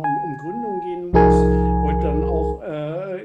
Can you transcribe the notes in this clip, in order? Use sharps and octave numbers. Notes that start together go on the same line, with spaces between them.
G#5
C2 F3 D#4 G#4 A#4 G#5